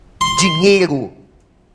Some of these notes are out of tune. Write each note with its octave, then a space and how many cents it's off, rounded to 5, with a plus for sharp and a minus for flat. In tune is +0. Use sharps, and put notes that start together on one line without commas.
C6 +5